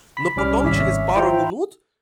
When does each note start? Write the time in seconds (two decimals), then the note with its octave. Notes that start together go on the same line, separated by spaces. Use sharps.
0.17 B5 B6
0.36 C2 G3 C#4 D6 F6
0.64 G#1 C#5 E5 B6
1.15 E4 F4 C5 G5 A#5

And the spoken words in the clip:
Но потом через пару минут